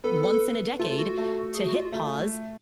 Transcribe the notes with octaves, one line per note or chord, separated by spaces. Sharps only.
B3 A4 B4
A4
A3 F4 A4
F#4
A3 A4
G#4
F#4
F4
A3